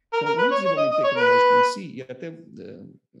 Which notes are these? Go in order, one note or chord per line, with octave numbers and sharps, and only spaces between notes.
A#4
A#4
B4
C#5
C#5
D#5
D#5
C#5
B4